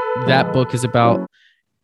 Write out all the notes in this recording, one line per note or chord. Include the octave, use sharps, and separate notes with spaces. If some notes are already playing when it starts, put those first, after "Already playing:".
Already playing: A4 B4
A#2 F3 G#3
F#3 A#3 C#4 E4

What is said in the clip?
that book is about